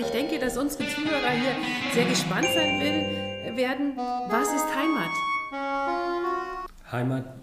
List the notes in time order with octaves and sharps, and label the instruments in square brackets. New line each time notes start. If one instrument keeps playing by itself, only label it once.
[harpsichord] D#2
[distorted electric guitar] D4
G#4
D#3
B3
C4 C#5
E3 F#3
[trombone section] A#1 G2 [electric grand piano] C5 G5 [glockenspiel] D7 F7
[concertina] B3
G#4
D#4
C#6
C#4
F4
F#4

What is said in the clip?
ich denke, dass unsere Zuhörer hier sehr gespannt sein will, äh, werden. Was ist Heimat? Heimat